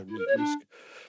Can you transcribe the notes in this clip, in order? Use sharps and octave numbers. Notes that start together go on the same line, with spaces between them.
E4
A#4
C#5
D4